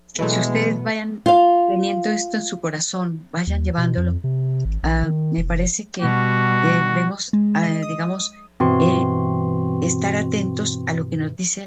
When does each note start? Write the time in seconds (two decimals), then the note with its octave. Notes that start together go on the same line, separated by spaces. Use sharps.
0.19 B2 E3 F#3 G#3 A3 B3
1.26 F4 F5
3.47 D#2
3.78 B2
3.97 F2
4.24 C3
4.65 G#1
4.83 A#1
5.04 D#3
5.37 E1
5.49 F1
6.02 B2 G3 F#4
7.33 G#3
7.63 D#5
7.82 D#6
8.60 G2 B2 E3 C4 F#4 C6